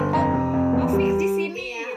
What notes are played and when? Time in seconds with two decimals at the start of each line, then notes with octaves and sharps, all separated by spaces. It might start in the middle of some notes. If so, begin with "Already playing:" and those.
Already playing: G1
0.13 F2 A#5
0.33 C3
0.53 F2
0.73 E2
0.93 G3